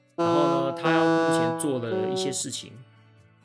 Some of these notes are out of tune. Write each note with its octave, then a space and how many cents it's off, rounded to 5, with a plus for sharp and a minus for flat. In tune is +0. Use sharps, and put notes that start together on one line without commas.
E3 +40
E3 -5
F#3 +25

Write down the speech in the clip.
然后呢，他目前做了一些事情。